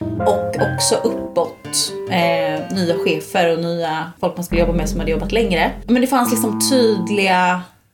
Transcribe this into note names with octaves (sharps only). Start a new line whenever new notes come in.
F2 A2 G3 D#4 E4
F2 G#2 G#3 C5 F5
F#2 C3 D#4 G5 G6 G#6
C#5 G5 A#5
G3 C4 E4
C5
D3
G3
A#2
C#5
F3
G#2
G3
F#4
F1 G3 G#3
A2